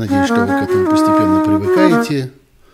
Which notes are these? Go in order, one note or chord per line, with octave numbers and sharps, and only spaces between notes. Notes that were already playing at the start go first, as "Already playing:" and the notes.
C#4
A#3
C#4
F#4
D#4
F#4
D#4
A#3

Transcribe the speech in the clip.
надеюсь, что вы к этому постепенно привыкаете.